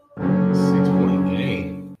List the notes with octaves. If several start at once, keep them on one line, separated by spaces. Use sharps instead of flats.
F#1 D3 F#3 C#4